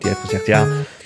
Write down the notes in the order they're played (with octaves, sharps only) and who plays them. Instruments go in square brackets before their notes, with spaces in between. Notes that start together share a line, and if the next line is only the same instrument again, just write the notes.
[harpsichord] F#4
A4
[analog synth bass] D3 [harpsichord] G#4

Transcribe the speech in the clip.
Die heeft gezegd: ja,